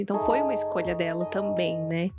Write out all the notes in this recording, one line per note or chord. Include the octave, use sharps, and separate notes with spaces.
A3 D#4 G#4
D#5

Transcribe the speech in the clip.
Então foi uma escolha dela também, né?